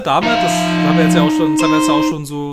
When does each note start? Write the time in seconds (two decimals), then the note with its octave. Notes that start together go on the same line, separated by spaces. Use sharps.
0.23 F3 D#4 E5 F5
1.61 C5